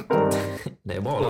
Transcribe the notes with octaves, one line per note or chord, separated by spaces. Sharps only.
G2 D#3 G3 C4 A#4